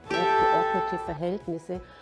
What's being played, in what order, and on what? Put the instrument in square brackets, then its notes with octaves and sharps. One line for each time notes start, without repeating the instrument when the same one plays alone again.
[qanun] G4 E5 [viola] A4